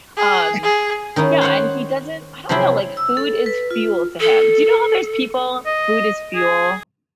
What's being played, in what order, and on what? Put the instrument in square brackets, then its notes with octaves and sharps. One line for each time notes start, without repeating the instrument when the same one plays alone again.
[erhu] G#4
G#4
[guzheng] D#3 C#4 D#4 E4
C5 C#5 F#5
C3 F3 F#3 C4 E4 G#4
[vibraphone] E6
A4
B4
F4
[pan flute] A4
[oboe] D#5
G#4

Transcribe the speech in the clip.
um, yeah, and he doesn't, I don't know, like food is fuel to him. Do you know how there's people, food is fuel?